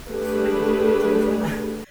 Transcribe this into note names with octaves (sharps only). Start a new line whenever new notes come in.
A3 D4 G4 G#4 B4